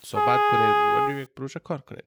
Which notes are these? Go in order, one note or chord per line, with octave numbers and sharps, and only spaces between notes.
G#4